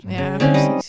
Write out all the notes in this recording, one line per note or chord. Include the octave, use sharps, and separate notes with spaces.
C#3
D3 C4 C#4 D#4
G3 D#5